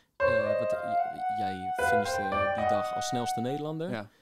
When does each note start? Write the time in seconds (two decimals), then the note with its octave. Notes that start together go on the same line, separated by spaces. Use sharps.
0.20 C5 C#5
0.39 D5
0.46 D#5
0.72 F5
1.00 F#5
1.78 B4 F5
2.05 C5 G5
2.31 D5 G5
2.58 D#5 F#5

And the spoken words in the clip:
uh, wat, jij finishte die dag als snelste Nederlander. Ja.